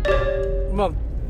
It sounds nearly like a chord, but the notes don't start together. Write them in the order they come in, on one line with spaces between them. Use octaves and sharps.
D5 G4 C#5